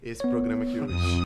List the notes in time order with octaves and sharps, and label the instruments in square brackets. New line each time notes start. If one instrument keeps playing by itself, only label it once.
[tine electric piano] B3 C#5
[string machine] F2 D#6